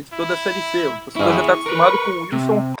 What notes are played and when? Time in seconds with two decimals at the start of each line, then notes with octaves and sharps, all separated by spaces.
0.13 E4
1.16 E4 G#4 C#6
1.66 A#4 B4
2.32 C3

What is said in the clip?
De toda a Série C. O torcedor ah. já está acostumado com Wilson,